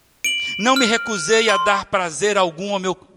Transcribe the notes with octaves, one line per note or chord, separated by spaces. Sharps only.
D7 F#7
F6
C6